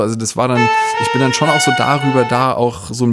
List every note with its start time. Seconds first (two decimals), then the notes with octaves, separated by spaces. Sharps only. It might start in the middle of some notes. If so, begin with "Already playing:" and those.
0.56 A4
0.94 A#4
1.45 F#5
2.02 A4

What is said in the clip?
Also das war dann, ich bin dann schon auch so darüber da auch so ein